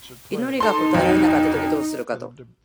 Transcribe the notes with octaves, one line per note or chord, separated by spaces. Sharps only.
D#4 A4 C6
F2 F#3